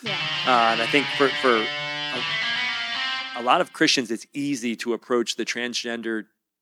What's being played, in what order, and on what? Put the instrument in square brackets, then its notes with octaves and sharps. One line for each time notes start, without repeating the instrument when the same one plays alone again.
[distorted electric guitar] D3
D#3
F3
F3
E3
D#3
D3
C#3
D3
E3
A3
A#3
B3
A#3
C4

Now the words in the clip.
Yeah. Uh, and I think for for a lot of Christians, it's easy to approach the transgender